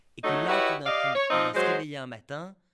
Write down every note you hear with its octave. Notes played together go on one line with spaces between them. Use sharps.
F#3 A3 D#4
E4 F#4 G4 B4 C#5 D#5
G4 D5 D#5 F5
C#5
F3 C4 D#4
F#3 G#3 C5